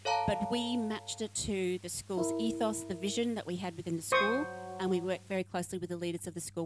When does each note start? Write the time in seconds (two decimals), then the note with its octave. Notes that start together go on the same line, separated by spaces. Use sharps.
0.05 A4 C#5 F5 A5 A#5
2.17 E4 A#4
4.12 F#3 C5 C#6 D#6